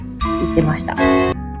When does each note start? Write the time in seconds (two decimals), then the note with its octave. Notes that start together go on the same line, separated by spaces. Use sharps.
0.21 D2 A3 E4 D6
0.57 F2 G#2
0.98 C#4 F#4 G#4 A#4 C5 E5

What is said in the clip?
言ってました。